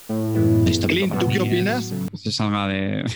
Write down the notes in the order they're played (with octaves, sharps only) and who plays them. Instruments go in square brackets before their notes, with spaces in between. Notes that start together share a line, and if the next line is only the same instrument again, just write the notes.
[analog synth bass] A2
[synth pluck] F#2 E3 G#3 B3 E4
A2 F#3 B3 F#4
C#3 F#3 A3